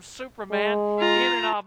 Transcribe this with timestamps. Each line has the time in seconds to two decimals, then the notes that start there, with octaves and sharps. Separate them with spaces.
0.51 G#3
0.99 F4 A#5